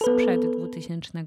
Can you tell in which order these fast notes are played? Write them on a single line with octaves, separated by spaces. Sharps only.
A4 B4 B3